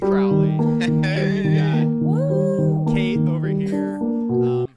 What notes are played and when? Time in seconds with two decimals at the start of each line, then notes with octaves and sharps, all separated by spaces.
0.02 G3
0.31 D#3
0.59 A#3
0.87 D#3
1.16 G3
1.44 D#3
1.73 A#3
2.01 D#3
2.30 G3
2.58 D#3
2.86 A#3
3.15 D#3
3.43 G3
3.72 D4
4.01 A#3
4.29 B2